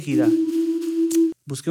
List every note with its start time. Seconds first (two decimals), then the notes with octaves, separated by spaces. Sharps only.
0.12 D#4
0.23 E4
0.48 D#4
0.52 E4
0.81 E4
1.14 E4